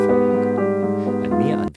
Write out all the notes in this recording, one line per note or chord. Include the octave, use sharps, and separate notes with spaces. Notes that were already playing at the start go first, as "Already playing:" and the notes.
Already playing: G#2 G4 B4
B3
G#2
G3 G4
G#2
B3
G#2 F4